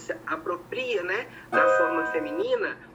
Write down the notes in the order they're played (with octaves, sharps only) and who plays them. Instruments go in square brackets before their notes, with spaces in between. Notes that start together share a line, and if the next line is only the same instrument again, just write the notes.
[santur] B4 C5 D#5 F#5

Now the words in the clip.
se apropria, né, da forma feminina